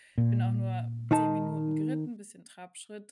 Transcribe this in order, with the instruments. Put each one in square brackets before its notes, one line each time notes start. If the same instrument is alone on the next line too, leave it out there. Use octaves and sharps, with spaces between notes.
[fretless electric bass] A#2
[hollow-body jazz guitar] D#3 D#4 A5